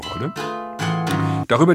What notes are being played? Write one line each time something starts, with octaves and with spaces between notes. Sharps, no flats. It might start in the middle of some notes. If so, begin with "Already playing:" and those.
E5 B5 C6
A3 F4 G#4 B4
A2 E3 F4 G#4 F#5 C6
G#2 D#3 F#3 C#4 F4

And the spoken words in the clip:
Rolle? Darüber